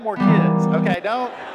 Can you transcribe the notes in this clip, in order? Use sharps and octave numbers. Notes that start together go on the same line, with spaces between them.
E3 G3 A#3 B3